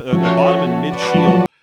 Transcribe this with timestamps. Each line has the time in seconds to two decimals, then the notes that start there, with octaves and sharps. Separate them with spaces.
0.12 F3 A3 C#4 F#4 A4 C#5
0.89 F#4 B4 D5 F#5 A5
1.14 F3
1.27 F#3